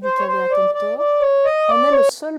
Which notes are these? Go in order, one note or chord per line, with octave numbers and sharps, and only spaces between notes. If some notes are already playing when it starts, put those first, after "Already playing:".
C5
C#5
C5
D5
D5
D5
C#5
D#5
D5
C#5